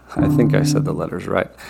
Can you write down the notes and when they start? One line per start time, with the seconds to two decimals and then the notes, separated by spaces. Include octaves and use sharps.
0.19 D3 C4 D4